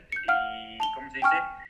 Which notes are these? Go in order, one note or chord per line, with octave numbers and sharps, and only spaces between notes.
G6 C#7
F5 F#5 F6
A5 F7 G7
G5 G#5 C#6 F6